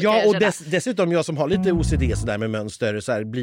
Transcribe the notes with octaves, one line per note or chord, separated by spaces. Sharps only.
F#3
A#1
D#2
G#1